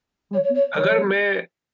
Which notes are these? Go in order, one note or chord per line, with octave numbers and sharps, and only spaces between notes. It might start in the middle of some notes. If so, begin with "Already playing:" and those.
C#5
C#5
C#5
C#5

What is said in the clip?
अगर मैं